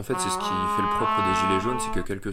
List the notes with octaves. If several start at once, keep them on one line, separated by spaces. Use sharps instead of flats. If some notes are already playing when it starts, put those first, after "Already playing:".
F#3
G#3
A3
A3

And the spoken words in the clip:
En fait, c'est ce qui fait le propre des Gilets jaunes, c'est que quelle que